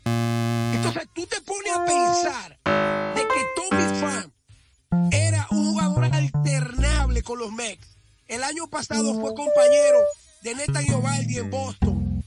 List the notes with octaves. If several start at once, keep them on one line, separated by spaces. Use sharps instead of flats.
A#2
F4
G#1
A4
C5
G2
F3
G#2
G#3
F#3
B2
C#3
D3
A#1
A3
D5
C#3
A#2 D#3 F#3 G#3
G2
C2 F2 G3 A#3